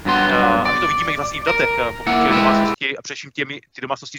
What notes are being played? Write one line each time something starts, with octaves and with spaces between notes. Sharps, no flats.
G2 F#3 B3 C6
D5
A#4
A#3 E4 F#5
G#3 E4 G4 B4 E5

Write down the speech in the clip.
a my to vidíme i vlastně v datech, pokud domácnosti a především těmi, ty domácnosti